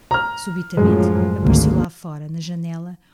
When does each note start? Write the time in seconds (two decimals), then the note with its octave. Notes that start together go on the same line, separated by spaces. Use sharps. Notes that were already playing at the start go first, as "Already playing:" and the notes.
0.11 A#5 F6
0.77 F#2 A2 F3 G#3
1.42 G#1 D2 A#3